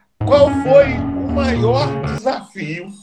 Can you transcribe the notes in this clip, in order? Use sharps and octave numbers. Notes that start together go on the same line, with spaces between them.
G#2
F2
C#4
D#3
D#1
F#2
D#2
A#2
C#3
D2